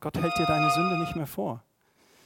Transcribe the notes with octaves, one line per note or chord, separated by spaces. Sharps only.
F5 D#6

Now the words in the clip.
Gott hält dir deine Sünde nicht mehr vor.